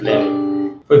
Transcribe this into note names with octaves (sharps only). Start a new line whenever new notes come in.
D4 G4 G#4 D5 D#5